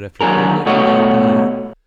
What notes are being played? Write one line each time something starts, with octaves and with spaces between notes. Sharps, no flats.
D#2 F#3 D4 G#4 A#4
B2 G3 A3 F#4 C#5 D#5